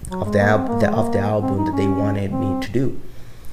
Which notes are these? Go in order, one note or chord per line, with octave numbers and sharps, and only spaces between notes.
F#3
G#3
A#3
C4
A#3
G#3
A#3
C4
D#4
C#4
C4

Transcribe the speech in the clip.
Of the, al- the of the album that they wanted me to do.